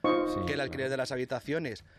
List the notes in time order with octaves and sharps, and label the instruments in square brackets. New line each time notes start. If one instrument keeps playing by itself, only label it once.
[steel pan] D#4 F4 C5 D#5 F5 C#6